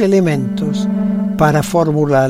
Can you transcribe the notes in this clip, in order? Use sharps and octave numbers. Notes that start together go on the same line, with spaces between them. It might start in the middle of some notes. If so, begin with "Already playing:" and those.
G3 A3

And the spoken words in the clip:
elementos para formular